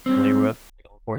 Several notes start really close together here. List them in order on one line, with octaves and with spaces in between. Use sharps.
C4 G3 C#4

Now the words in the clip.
familiar with. like, all in four.